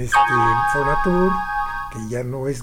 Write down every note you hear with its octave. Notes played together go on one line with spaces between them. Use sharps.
G#5 A#5 C#6 D#6 G6 G#6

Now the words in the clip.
este Fonatur, que ya no es